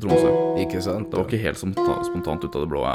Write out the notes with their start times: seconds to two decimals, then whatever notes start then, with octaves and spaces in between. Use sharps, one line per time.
0.09 E3 F#3 G#5
1.77 F4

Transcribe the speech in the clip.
Tromsø. Ikke sant? Det var ikke helt sponta- spontant ut av det blå.